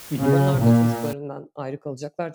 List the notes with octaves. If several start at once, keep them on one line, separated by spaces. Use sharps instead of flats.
C#3
A#2